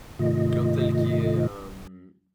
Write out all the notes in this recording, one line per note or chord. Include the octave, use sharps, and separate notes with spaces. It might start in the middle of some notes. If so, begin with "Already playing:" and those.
G#2 C3 D#3 A3 F4 D#5